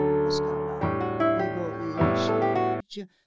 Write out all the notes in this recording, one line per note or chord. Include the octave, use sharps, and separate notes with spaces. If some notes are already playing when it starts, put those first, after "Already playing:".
Already playing: D2 D3 F#3 C#4 A4
A2 G3 D4 G4
F#4
E4
G4
A2 G3 B3 E4
A4
G4
F#4